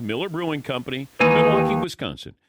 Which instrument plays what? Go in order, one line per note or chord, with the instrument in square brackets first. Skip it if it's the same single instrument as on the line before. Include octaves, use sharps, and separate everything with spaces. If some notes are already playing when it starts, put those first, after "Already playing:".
[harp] D#2 [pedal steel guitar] E3 D#4 G#5 [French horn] B4
[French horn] G4